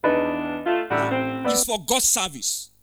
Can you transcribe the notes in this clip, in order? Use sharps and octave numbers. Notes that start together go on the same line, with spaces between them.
E2 D4 D#4 B4
A3 F4
A1 G3 D4 F#4 E6
C4
B3 D5 E6